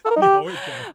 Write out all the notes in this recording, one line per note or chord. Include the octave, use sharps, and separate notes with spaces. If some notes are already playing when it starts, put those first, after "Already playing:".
A4
A#4
D#4
G4